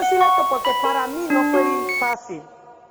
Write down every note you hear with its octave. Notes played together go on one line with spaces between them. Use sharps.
F#5
C#6
B5
A#4
D4
F#4
C#7